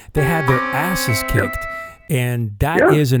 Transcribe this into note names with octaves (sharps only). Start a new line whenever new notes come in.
C#4 G4
C4 D6 A#6
E5 C#7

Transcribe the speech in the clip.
They had their asses kicked. And that is Yeah.